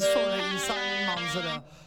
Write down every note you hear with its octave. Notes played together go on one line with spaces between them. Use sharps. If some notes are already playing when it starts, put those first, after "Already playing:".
Already playing: G3 A#3
D4
C#4
C4
B3
A#3